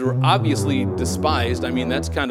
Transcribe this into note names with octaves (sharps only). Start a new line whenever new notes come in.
B2
C3
B2
A2
G2
G2
F#2
E2
F#2
E2
F#2
E2